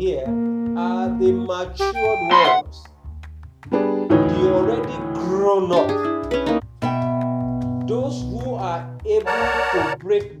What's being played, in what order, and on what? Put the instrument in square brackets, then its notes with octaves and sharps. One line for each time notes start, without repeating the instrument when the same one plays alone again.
[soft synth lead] A#3
[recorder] G4
G5
[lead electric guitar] A#2 B5 [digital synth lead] C6
[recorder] E5 [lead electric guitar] F#5
[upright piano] G3 B3 D4 G#4 D5
D2 A2 E3 D#4 B4 C#5
[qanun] D4 G4
G#4
E4
C#4 B4
A#3 D#4
[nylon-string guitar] B2 E5 G5
[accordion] A#4 C#5 D5 F#5 A5 A#5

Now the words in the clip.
here are the matured ones, the already grown up, those who are able to break